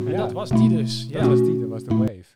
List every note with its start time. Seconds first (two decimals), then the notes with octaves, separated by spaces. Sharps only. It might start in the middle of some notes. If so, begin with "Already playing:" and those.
Already playing: A2 F#3 B3 F#4
0.51 B2 A3 E4
1.20 B2 A3 C#4 F#4
1.90 A2 A3 E4